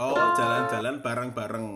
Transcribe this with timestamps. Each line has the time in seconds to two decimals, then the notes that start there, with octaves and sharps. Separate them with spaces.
0.15 F4
0.42 C#4
0.55 A4